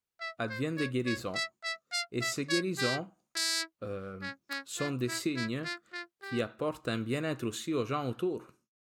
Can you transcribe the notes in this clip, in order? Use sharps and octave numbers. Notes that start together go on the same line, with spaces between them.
E5
C5
C#5
C#5
E5
E5
F5
E5
C#5
G4
E4
C#4
C#4
F4
E4
E4
F4
F4
G4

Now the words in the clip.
adviennent des guérisons, et ces guérisons euh, sont des signes qui apportent un bien-être aussi aux gens autour,